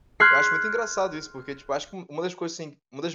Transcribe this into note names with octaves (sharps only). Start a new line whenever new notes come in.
C6 F6 F#6 G#6 B6 C7